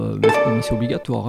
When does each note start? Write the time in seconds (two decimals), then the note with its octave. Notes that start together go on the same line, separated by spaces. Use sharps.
0.24 A4
0.29 A5
0.34 D5